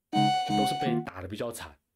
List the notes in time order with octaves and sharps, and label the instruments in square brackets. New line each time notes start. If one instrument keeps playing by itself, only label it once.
[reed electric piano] C#3 G#3 D#4 [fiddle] F#5
[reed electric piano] C#2 C#3 G#3 D#4 [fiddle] F#5
[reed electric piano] D#3 A#3 F4